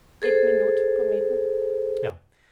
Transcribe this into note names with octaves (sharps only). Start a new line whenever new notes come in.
G#4 A4 C5